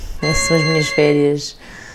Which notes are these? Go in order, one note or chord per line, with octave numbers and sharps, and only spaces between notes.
C#5 C7